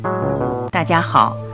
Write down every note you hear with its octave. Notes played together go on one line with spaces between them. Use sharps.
F#3 G#3
C#2
B2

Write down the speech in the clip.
大家好，